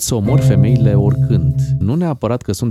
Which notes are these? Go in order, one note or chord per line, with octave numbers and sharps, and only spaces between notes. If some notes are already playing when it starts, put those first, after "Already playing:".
C#2 C3 C5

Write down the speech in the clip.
să omor femeile oricând. Nu neapărat că sunt